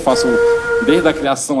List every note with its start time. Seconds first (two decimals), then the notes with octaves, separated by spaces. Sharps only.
0.11 A#4